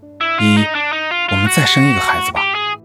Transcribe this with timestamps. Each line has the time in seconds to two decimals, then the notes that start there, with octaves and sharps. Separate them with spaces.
0.21 E4
0.38 F4
0.56 D#4
0.75 D4
0.93 D#4
1.11 F4
1.29 F4
1.47 F#4
2.37 G4
2.55 G#4